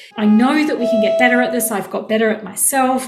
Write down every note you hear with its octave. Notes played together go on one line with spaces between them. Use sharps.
G#4
E5